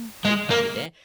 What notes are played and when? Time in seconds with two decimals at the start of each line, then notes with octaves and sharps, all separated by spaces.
0.25 G#3
0.51 A#3